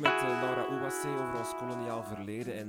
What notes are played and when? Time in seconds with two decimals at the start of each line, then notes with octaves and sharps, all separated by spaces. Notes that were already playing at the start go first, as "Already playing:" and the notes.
0.06 E4 F#4 G#4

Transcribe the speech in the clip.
met uh, Laura Ouassé over ons koloniaal verleden en